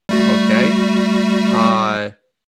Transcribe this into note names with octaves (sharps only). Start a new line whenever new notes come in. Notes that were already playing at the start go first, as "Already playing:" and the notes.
G3 A3 F#4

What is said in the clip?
Okay. Uh,